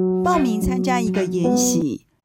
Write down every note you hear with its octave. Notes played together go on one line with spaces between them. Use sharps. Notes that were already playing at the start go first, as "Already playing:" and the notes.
Already playing: F#3
F#3
B3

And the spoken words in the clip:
报名参加一个研习。